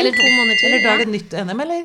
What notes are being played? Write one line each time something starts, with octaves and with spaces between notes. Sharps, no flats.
B6
F7
C7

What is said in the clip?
Eller to måneder til. Eller da er det nytt NM, eller?